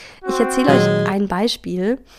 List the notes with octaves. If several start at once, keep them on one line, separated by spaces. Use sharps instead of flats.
C4 F#4
A#2 D#3 F#3 G#3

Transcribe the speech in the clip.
Ich erzähle euch ein Beispiel,